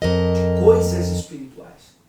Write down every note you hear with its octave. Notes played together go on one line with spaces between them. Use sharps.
F2 A#4 D#5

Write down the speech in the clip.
de coisas espirituais.